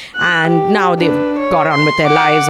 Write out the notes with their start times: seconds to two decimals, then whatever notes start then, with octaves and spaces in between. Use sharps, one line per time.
0.16 F#6
0.48 G4
0.99 D4 B4
1.39 C#5
1.73 C6
2.07 F#5 D6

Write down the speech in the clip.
And now they've got on with their lives.